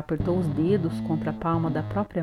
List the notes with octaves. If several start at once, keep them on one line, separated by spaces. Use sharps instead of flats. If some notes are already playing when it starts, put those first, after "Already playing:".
A1 G#2 D3 G3
G#2 C#3
A2 A3
A#2
C3 D#3 B3 C4
G#2